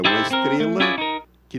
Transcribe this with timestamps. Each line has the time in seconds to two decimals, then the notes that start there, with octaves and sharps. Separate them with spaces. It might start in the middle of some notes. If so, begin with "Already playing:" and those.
0.05 D#4 E4 G4 A4 C5
0.31 C4 A#4
0.60 A3
0.80 C#4 E4 F4 G#4 C#5 D5
0.98 D#4 A#4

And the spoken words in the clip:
uma estrela que